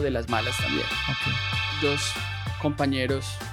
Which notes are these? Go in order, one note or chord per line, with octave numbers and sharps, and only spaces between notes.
A5 C#6 D#6 E6 G6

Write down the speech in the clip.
de las malas también. Dos compañeros